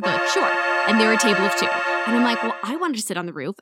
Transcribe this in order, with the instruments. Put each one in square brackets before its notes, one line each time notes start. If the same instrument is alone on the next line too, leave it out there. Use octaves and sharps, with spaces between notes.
[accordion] F4 C#5 D#5 A5